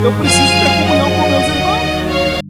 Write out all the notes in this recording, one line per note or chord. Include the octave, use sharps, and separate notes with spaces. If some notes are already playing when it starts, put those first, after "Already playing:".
Already playing: G#2 G#3
F#2 F3 G#3 F5 G#5
D#5 F#5
D#2 D#3 F#3
C#5 F5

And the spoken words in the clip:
Eu preciso ter comunhão com meus irmãos.